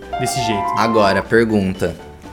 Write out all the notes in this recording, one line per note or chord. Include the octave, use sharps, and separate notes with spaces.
F5
G5
A5
B5
C6
C6
A5
B5